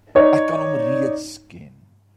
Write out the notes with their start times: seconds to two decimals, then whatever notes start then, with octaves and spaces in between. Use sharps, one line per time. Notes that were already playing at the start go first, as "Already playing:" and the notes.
0.15 D#4 C#5 D5